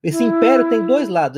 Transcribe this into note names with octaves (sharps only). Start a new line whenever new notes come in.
E4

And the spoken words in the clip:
Esse império tem dois lados.